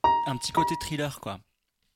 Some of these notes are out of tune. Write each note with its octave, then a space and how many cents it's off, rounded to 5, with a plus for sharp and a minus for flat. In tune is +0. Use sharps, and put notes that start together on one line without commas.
A#5 +10
A#5 +45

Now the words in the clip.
un petit côté thriller, quoi.